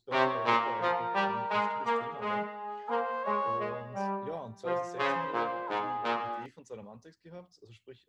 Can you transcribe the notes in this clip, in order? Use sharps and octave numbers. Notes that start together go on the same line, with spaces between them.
C3 C#5
A#2 A#4
F3
G3 A#4
G#3
A#3 G#4
G#3
A#3 C5
G#3 C#5
G#3
G3
F3
C#3 C5
A#2 C5
G#2 G#4
A#2